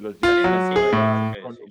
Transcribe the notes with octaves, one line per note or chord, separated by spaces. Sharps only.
F4
F#3
G#4
A2